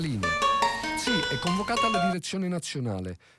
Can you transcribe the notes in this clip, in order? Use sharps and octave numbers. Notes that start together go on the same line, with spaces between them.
D5
C#5
A#5
D#4
B4
B4
C6
C#5
F5